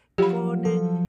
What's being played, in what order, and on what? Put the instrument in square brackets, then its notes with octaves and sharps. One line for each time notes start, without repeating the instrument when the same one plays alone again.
[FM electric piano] F3 [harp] F#3 F4 [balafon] G4 B5
[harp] F3 [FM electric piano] A4